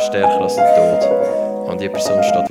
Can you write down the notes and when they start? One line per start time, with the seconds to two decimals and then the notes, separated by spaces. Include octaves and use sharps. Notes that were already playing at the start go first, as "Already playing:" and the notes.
Already playing: B2 G#3 B3
0.23 G#5
0.58 D#3 G#3 D#4 F5
0.92 D#5
1.01 C#5
1.11 B4
1.20 C#5
1.26 G#3 D#4 F#4 B4
1.94 G#2 D#3 G#3 D#5
2.05 D#5
2.18 F5
2.28 F5